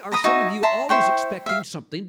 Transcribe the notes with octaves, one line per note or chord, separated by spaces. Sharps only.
A#4 A#5 B5 D#6
D#4 F#4 E5 G#5
E5 A5 A#5 C6
E4 C5 G5 C#6
E5 F5